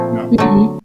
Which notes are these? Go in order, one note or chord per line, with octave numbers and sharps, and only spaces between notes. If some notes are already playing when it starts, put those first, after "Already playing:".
Already playing: A#2 F3 A3 C4
D3 F#3 A3